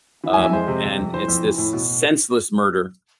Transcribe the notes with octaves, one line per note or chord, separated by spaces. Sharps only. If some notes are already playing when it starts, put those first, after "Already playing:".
E3
G#5
F2
E5
G#3 C5
C3
C3
F2
E3 C5
F2
E3
A2
B2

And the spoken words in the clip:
um, and it's this senseless murder